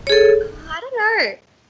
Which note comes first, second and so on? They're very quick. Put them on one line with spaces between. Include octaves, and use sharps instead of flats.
C#5 G#4 A4